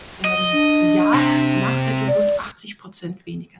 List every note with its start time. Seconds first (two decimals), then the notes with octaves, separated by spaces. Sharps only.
0.25 D#5
0.52 D4
1.14 C3
2.08 D5